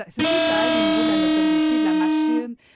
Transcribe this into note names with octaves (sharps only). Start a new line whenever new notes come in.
D#4 E5